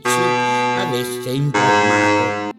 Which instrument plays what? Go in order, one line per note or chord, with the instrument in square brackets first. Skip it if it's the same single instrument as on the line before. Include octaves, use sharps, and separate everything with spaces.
[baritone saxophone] B2
G#2